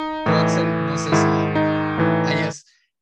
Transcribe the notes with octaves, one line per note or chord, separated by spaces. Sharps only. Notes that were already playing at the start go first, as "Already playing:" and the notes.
Already playing: D#4
A2 E3
G#2 D#3 E4
D#4
A2 E3